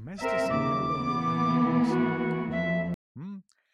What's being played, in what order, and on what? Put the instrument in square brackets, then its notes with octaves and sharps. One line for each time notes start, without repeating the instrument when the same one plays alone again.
[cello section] C4 A#4 E5
[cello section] D#2 C#3 [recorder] D6
[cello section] E3 A#3 B3
[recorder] F#4
[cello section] F2 F3 [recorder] E5